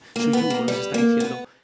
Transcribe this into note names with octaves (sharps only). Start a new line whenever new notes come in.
A#3
B3
A#3
G3
A#3
B3